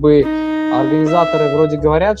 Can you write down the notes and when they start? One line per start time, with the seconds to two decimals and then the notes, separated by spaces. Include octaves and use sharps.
0.23 D#4
1.08 E5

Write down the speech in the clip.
бы, организаторы вроде говорят,